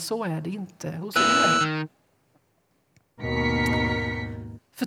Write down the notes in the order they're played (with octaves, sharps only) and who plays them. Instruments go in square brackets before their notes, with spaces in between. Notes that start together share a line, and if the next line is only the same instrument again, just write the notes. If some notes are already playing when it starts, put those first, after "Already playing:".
[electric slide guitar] A#3 B3 E4 [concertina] E6 F#6
[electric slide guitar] D#3
[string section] G#1 D#2 B2 A#4 B6 C#7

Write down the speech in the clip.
så är det inte hos er. För